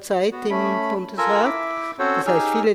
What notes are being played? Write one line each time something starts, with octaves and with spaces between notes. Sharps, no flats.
B3 F#4
A3 C#4 B5
F4 A4 A#4 G#5 E6
E4 E5 D6
C4 C#4 F#4 A4 C5 C#5
D#4 G4 G#4 G#5 E6 F6